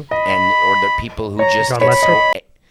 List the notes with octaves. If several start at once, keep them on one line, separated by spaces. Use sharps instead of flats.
D#5 B5
C#5 A#5
C#5 B5
D#5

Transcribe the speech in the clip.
And or the people who just Mm-hmm. Jon get Lester? so.